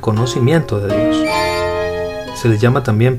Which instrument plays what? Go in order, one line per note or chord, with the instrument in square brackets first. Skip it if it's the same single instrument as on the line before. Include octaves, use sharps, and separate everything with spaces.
[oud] C#4 F4 G4
[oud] D#3 A#3 D#4 [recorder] D#5
[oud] F2 [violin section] F4 A5 D7
[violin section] G#5
[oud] B4